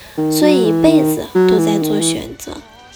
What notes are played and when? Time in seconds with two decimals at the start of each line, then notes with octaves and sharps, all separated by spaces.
0.17 D#3
0.42 F#3
0.65 E3
0.88 D#3
1.35 F#3
1.58 E3
1.82 D#3
2.00 E3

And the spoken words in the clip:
所以一辈子都在做选择。